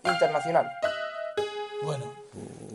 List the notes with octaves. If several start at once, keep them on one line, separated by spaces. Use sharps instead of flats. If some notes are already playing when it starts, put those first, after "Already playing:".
F5 G5 F6
D#5 E5 F#6
G#4